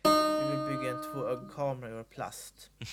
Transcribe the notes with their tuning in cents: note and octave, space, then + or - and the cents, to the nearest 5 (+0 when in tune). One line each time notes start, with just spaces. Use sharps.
D#4 -20